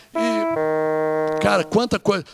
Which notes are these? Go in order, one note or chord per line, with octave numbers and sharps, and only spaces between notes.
E4
D#3